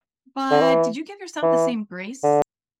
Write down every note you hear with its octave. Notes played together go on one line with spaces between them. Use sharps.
D3
E3
E3
D3